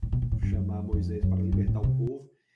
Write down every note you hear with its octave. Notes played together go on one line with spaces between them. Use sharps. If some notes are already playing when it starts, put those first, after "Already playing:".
A2
B2
A#2
A2
G2
F#2
F2
F#2
G2
A2
C3